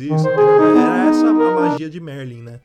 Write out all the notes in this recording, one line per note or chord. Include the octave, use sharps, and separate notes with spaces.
D#3
C5
G#4
D#4
B3
D#4
A#4
D4